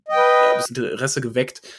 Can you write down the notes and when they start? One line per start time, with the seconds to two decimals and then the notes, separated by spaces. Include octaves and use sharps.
0.08 D#5
0.12 G5
0.17 B4